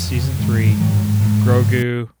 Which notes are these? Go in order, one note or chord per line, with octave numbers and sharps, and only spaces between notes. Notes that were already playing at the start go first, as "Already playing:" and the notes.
Already playing: F2
C#3
G#2 D#3
D#3
G#2 F3
D#3 F#3
G#2
G#2
C#3 F3